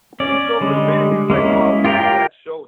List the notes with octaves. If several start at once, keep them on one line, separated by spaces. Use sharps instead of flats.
C#4 D5
D3 G3 G#3
G#3 A#3 C#4 E4
F4 G4 A#4 F5 G5